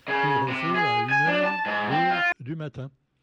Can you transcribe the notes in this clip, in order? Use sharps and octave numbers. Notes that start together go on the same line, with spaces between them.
C#3
C3
G#4
G#5
D4
A5
G#2
C4
F4